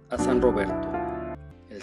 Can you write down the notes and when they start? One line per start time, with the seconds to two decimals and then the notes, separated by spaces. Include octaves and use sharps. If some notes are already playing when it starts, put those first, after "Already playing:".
0.19 B2 F#3 D4
0.44 D4
0.69 E4
0.94 F4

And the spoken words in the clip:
a San Roberto. El